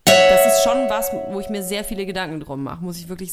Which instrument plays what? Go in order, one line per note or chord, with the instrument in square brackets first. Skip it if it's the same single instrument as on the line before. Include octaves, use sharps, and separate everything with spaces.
[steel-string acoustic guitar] C#5 E5 F#5